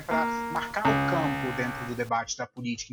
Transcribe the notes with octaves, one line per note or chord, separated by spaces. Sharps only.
A#3
C#2